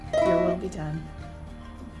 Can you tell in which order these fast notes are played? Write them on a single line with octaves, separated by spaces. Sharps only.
D#5 E5 E4 F#4